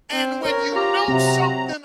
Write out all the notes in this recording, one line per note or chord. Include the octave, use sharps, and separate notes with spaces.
C4
A#4 C#5
F4 G4 A#5
C3 F#3 C4